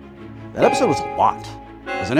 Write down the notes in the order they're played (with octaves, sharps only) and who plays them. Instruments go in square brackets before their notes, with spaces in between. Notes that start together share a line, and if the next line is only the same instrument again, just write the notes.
[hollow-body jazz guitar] G#4 [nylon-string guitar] C#5 G5 G#5
[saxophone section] C4 C#4 F#4